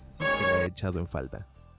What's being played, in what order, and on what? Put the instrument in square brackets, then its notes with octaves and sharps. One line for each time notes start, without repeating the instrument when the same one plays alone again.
[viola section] D#3 G#3 C#4 C#5